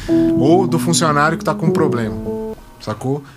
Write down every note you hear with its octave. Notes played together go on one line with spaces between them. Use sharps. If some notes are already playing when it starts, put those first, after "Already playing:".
B2 E3 E4
B2
B2
B2
D3
D2
G#3
G#3
A2 F#3 F#4
A2
A3
A3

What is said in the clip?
Ou do funcionário que tá com problema. Sacou?